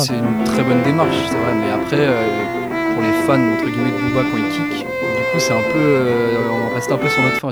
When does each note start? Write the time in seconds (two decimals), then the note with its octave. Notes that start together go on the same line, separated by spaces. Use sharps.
0.08 D3 A3 D4
0.23 E2 A3
0.39 B2 B3 E4
0.54 G2 C4
0.70 E3 B3 F4 B4
0.84 G1 E4
1.00 F2 D3 G3 C4
1.16 F1
1.31 E2 C3
1.46 C3
1.62 G3 C4 F4
1.77 F2
1.93 C3 E3
2.08 E2 F4
2.24 C3 E3
2.39 B1
2.54 B2 G3
2.70 D2 E4
2.85 D3 A3
3.01 G1 E4
3.16 G2 F3 B3
3.32 C2 E4
3.48 B2 G3
3.63 C3 D4
3.78 G3 C4 F4 B4
3.93 C3
4.09 F3 A3
4.24 A1
4.39 G2 E3
4.55 A1
4.70 A2 G3 B3 F4
4.85 F1 C5
5.01 E2 C3 F3
5.17 B1
5.32 B2 B3 E4 G4
5.47 F1
5.63 F2 E3 A3
5.78 A1
5.93 G2 D3 A3
6.09 C2 B4
6.25 B2 B3
6.40 C3
6.55 G3 D4
6.71 B1
6.87 B2 G3 D4
7.01 E2 A4
7.17 B2 A3 D4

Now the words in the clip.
c'est une très bonne démarche, c'est vrai. Mais après, euh, pour les fans entre guillemets de Booba quand il kick, du coup, c'est un peu, euh, on reste un peu sur notre fin.